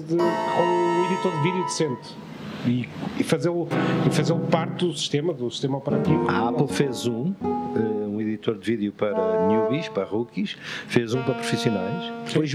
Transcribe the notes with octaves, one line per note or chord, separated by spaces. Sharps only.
A#1 A3 A4 A#5 B5
C3 D#3 E3 F#3
D3 D#3 G3 A3
B3 C4 F4 A#4
C#4 D4
B3 G#4
A3
A#3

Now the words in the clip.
de, com um editor de vídeo decente. E, e fazê-lo e fazê parte do sistema, do sistema operativo. A Apple fez um, eh, um editor de vídeo para newbies, para rookies, fez um para profissionais, depois